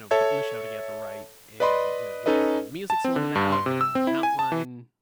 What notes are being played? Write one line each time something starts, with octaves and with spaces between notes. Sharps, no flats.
A4 C#5 E5 A5 G#6
B4 D5 D#5 B5 C6
C#4 D#4 A4 B4 D#5
A5
C4
D3
G2
C6
C3
E6
C4
E4
G#5
A5
E3